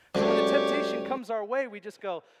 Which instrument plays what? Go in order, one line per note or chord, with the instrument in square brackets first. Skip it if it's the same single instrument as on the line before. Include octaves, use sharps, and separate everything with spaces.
[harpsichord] D2 [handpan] F#3 G#3 C#4 [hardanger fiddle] G4 C#5